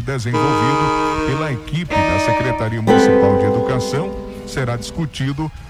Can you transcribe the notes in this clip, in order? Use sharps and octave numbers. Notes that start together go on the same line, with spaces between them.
D#3 G#4 B5
D#4 D5
G3 G#3 B3 C4 A4 B4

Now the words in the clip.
desenvolvido pela equipe da Secretaria Municipal de Educação. Será discutido